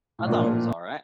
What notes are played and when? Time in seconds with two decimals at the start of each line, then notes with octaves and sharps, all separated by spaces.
0.19 A2
0.27 A#2 F3 A#3 D4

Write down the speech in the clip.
I thought it was all right.